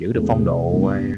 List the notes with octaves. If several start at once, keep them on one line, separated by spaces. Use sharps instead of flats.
E2 C3 E3 A3
G2 E3 B3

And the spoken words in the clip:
giữ được phong độ ờ,